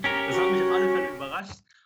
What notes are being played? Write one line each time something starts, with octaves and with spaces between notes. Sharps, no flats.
C#4 G4 A#4
F#4